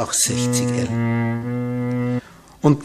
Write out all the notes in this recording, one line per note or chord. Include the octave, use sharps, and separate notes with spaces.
B2
A#2
B2